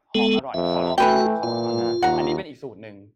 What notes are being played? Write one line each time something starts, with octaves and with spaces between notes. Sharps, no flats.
G#3 B3 A4
F2 E5
E3 A3 F#4 B4 G5
A#2 F4
D#2 F#5 A#5